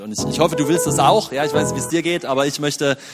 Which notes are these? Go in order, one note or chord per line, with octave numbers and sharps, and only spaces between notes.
D2 C#3 G#3 B3
B4
A4
B4
C#2 C#3 E3 A4
A4
E2 B2 G#3 B3 B4